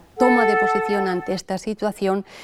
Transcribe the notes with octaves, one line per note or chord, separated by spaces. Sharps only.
A4 F#5